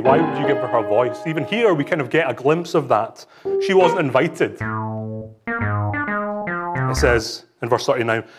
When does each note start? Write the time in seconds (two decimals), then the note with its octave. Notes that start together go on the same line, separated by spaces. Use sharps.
0.05 A2 D3 A#3 C4 G4 G#5
0.43 D#4 G#4
3.45 G4
3.80 B3 A#4
4.60 A2
5.47 A#3
5.61 G#2
5.93 D4
6.08 G#3
6.47 F3
6.75 C3
6.97 C#2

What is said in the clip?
Why would you give her her voice? Even here, we kind of get a glimpse of that. She wasn't invited. It says in verse 39